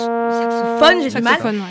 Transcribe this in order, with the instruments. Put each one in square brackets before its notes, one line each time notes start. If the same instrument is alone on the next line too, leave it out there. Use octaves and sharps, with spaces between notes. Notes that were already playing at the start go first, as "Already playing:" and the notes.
Already playing: [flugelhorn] A#3